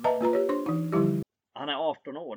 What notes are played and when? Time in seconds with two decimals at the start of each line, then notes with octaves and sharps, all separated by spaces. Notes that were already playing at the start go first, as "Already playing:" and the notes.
0.04 B4 D#5 E5 A5 A#5
0.21 A#3 F4 B4 A#5
0.33 G4 C#5
0.49 D4 C5 C6
0.66 E3 D#4
0.92 D3 F3 G3 E4 G4